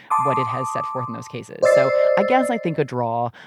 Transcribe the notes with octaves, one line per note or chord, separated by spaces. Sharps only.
A5 C6 D6 D#6
C5 D5 D#5 E6 A6 C7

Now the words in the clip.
what it has set forth in those cases. So i guess i think a draw